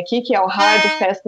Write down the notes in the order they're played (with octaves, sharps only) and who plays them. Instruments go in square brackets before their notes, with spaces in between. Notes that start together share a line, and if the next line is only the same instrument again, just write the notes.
[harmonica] D#4